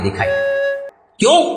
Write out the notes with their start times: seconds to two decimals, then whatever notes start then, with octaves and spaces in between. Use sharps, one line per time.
0.23 C#5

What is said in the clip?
دکھائی۔ کیوں؟